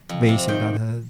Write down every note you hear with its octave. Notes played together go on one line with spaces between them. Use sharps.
F2
C3
D#3 G5